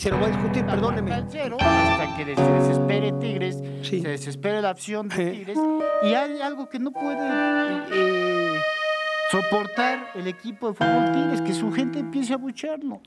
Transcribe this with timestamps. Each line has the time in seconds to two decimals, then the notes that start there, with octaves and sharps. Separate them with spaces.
0.11 E1 C#3 G3 B3
1.61 D#1 F2 C#4 E4 G5 A5 D6
2.37 C#3 F#3 B3
5.55 D#4
5.80 D5 D#5
6.95 E3 G5
7.27 D4
7.91 D#5
9.76 A#3 C#5
10.81 E3 F5 G6 G7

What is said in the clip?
se lo voy a discutir, perdóneme. El cero hasta que se desespere Tigres, Sí. se desespere la opción de Eh. Tigres. Y hay algo que no puede eh, soportar el equipo de fútbol Tigres, que su gente empiece a bucharlo.